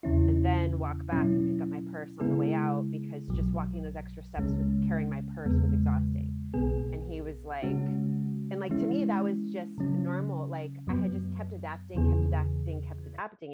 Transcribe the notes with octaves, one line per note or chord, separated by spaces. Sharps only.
E2 C#3 E3 C#4 E4
B2 F#3 C#4 E4
C#3 G#3 B3 E4 G#4
B1 B2 F#3
C#2 C#3 G#3 C#4
E2 C#3 G#3 B3
B1 B2 B3 G#4
C#3 G#3 C#4 F#4
E3 G#3 C#4 E4
C#3 F#3 C#4
F#2 F#3 B3
E2 C#3 E3 B3 G#4